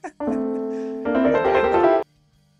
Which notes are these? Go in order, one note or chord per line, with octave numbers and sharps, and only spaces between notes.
D4
A3 C4
A#3 D4
C4 E4
A#4 D5
A4 C5
G4 A#4
A4 C5
G4 A#4
F4 A4
E4 G4